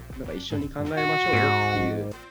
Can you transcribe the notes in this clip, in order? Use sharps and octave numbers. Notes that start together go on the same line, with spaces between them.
F#4
G#2